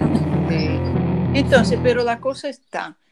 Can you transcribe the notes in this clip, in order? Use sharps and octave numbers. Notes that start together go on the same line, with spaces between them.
F2 D3 D#3 F3
D#3
F2 D3 E3 F#3
F2 C3
F2 C3 E3 F#3
E2 B2
E2 B2 F3 G3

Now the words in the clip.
Sí. Entonces, pero la cosa está,